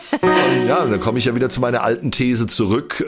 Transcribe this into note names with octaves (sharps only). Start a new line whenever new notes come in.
F#3 D#4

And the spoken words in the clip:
Und ja, dann komme ich ja wieder zu meiner alten These zurück.